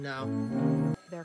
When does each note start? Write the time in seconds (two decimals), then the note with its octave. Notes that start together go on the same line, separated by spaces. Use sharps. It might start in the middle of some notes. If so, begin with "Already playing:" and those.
0.17 A2 A3 C#4
0.51 C3 D#3 A#3 C#4